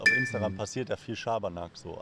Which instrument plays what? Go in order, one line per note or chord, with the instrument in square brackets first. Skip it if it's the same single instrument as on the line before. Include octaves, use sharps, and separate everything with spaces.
[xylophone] A6 D7